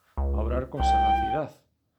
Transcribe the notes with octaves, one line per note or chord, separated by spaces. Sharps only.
C#2
C2 G5